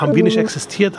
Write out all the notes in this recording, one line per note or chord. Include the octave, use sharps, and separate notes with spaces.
B4
D4
A3